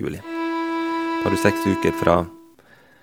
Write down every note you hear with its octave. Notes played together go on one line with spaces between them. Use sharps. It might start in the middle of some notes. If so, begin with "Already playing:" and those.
E4 B5